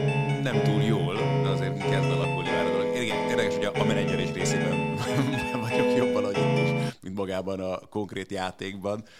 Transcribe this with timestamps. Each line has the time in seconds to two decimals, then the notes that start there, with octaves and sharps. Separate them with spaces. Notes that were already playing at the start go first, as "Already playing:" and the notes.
Already playing: D2 C#3 G#3
0.08 A5
0.29 F#5
0.51 D2 C#3 G#3
1.16 E2 C#3 F#3
1.80 E2 C#3 F#3 F#5
2.03 E5
2.24 A5
2.45 G#2 E3 B3 D4 G#5
3.10 G#2 E3 B3 D4
3.75 E2 D3 A3 F#5
4.08 E5
4.40 E2 D3 A3 F#5
4.51 G#5
4.61 F#5
4.73 A5
5.05 B2 G#3 B3 B5
5.33 G#5
5.38 A5
5.70 B2 G#3 B3 A5
6.02 F#5
6.34 E2 C#3 E3 A3 E5
6.57 D5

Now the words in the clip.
nem túl jól, de azért kezd alakulni már a dolog. Igen, érdekes, hogy a, menedzserés részében vagyok jobban, hogy itt is, mint magában a konkrét játékban,